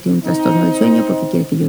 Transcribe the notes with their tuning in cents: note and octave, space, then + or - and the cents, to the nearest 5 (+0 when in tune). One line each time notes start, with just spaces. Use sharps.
C4 +0 D#4 +20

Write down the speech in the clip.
tiene un trastorno del sueño porque quiere que yo